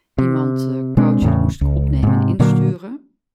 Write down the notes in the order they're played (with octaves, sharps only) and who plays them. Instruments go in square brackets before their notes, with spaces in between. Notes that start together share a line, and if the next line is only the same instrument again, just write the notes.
[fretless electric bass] C3
B2 G#3 C4 D4
E2 A2 C#3
C#2
G#2 C3
A#2 D3 F#3 A#3